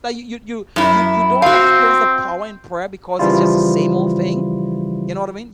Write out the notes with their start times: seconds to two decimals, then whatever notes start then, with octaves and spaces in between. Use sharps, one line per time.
0.76 F#2 E4
1.42 C4 F#4 F5
3.19 C#3 E3 F3 G3 E4 F4